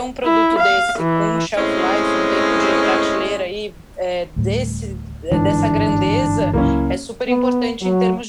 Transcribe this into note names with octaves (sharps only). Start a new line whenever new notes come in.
E4
F5
E3
A2 G#3 C4 C#4 D#5
D2 A2 G3
G1 G#2 E3 D4
C#2 F#3 A#3 C#4 E4
B3
F#3